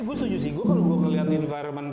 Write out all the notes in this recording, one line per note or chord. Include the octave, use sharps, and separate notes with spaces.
F#1
E2 F3 G#3
D#3